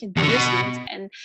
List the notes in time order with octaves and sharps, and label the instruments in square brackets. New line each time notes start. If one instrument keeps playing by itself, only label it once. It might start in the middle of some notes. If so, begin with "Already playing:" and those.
[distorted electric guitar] E2
D3
B2